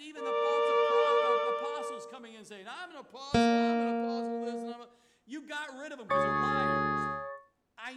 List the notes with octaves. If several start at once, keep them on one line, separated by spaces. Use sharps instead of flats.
A#4 D5
A#3
D2 G#4 C#5 C#6 A6